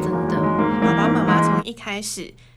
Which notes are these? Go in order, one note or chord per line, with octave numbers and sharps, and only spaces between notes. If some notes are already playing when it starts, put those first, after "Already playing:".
Already playing: E2 D#3 F#3 G#3 A#3
E2 A#3
G#3
D#3 F#3
G#3
G#2 A#3
E3 A#3
G#2 A#3
E3 G#3